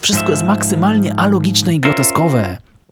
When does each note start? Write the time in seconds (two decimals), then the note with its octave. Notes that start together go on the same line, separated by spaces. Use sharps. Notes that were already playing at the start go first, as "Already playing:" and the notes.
0.13 G#2 F3 E5
1.85 C#4 F4 A#4 C5 E5